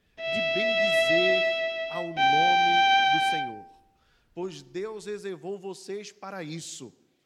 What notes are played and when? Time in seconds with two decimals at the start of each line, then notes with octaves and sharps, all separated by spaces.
0.21 E5
2.18 G5